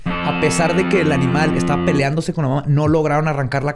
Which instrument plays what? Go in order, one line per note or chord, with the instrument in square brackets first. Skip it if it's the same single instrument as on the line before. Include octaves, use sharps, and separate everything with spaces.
[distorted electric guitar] F2 A4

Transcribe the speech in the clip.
A pesar de que el animal estaba peleándose con la mamá, no lograron arrancar la